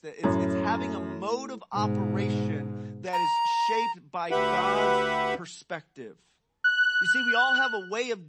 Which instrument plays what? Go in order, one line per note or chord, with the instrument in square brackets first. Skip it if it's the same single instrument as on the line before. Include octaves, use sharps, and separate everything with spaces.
[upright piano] F#2 [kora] A2 C#5
[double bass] G#2 B2
[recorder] A#5
[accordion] D2 G4 B4 E5 F#5 B5
[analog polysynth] F#6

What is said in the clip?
that it's, it's having a mode of operation that is shaped by God's perspective. You see, we all have a way of